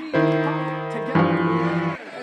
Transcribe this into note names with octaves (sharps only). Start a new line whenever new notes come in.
D#3 E4 C5
G2 E3 F3